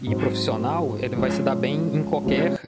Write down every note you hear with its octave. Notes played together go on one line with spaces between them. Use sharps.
G#2 F#3 C4
F3 G#3 C#4
C3 F3 G#3 C#4